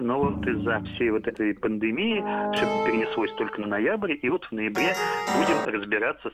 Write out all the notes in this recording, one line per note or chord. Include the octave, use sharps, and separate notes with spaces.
D#2 G#2 F#3 D4
G#1 G#3
A4
F#3 A#4
G#4 A#4
G3 B3 C4 D#4
A2 D#4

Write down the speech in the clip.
но вот из-за всей вот этой пандемии все перенеслось только на ноябрь, и вот в ноябре будем разбираться